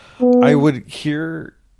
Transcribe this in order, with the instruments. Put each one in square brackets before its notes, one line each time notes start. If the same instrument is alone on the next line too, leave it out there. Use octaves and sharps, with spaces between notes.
[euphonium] B3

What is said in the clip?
I would hear